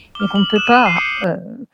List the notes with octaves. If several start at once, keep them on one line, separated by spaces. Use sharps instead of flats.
D6 F6 G7
F#7
D#6 F#6 E7
D#7
D#7
C7
D#6 G6 C#7